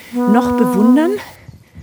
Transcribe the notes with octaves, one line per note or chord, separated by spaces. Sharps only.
B3